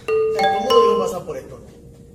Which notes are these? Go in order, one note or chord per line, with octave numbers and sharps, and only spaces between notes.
A4
D5 G5
A#4 C6